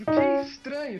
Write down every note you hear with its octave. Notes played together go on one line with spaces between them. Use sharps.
D#4
C#4